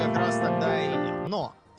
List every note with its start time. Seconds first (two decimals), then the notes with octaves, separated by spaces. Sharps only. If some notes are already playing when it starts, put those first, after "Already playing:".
Already playing: A#2 G3 A3
0.16 A#2
0.41 F3
0.66 G4
0.92 D4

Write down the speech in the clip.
как раз тогда и делал. Но